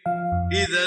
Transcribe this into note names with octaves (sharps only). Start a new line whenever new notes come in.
F3 F5
F2